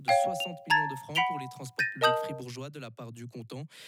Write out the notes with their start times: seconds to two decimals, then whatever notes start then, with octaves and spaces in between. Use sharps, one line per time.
0.08 C#5 F5 G5
0.40 F7
0.70 A5 A#5 G#6 A6
1.15 F#5 B5 B6 D7 F7 G7
1.79 G6 A6 A#6 D#7
2.01 A#4 D#5 A5 D#6 G6 F#7